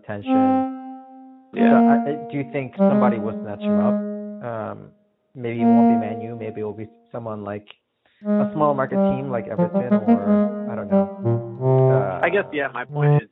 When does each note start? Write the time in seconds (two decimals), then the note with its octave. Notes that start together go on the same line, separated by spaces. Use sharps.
0.24 C4
1.57 A#3
2.79 G3
2.91 G#3
3.58 G#3
5.57 A#3
8.24 G#3
8.92 G3
9.58 F3
9.74 G3
9.91 G#3
10.08 A#3
10.24 G#3
10.91 G3
11.24 A#2
11.58 C3
12.92 D3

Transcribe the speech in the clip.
attention. yeah. So I, I do you think somebody will snatch him up. Um, maybe it won't be Man U. Maybe it will be someone like a small market team like Everton or I don't know. Uh, I guess yeah. My point is,